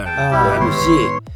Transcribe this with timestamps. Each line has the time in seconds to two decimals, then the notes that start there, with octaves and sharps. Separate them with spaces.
0.06 G5 A5
0.32 G3 E4 G4
0.45 B4
0.61 D#3 G#3 B3 C#5 C6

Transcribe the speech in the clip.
あるし、